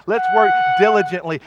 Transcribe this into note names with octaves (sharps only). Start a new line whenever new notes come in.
F#5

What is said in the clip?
Let's work diligently.